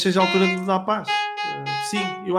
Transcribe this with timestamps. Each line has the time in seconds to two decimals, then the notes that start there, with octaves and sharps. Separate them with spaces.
0.20 F4
1.08 G#4
1.37 G#4
1.66 G#4
1.95 F#4